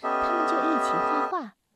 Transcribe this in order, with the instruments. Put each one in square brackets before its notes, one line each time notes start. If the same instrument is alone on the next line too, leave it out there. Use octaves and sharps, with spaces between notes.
[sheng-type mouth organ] B3 C#4 G4 A4 D#5 E5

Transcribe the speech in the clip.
他们就一起画画，